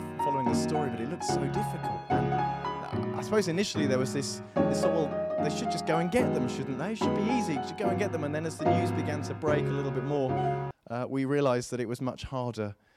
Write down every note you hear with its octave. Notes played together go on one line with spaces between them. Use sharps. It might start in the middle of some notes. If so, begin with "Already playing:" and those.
Already playing: F#2 D#3 A#3
A#5
F#2 D#3 A#3
F#5
G#5
C#2 C#3 F3 F#5
G#5
G#5
C#2 C#3 F3 F#5
F#5
G#5
B5
A#1 G#2 F#3
A#1 G#2 F#3
F2 D#3 G#3 C#5
C#5
D#5
D#5
F2 D#3 G#3 F5
F5
G#5
F#5
F#2 D#3 G#3 B3
F#2 D#3 G#3 B3 B5
G#5
F#5
G#1 F#2 F3 B3 F5
D#5
G#1 F#2 F3 B3 F5
C#2 C#3 F#3
C#2 C#3 F#3 F5
F#5
F5